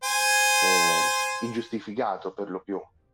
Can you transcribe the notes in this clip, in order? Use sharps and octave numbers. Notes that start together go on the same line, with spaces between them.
C5 G#5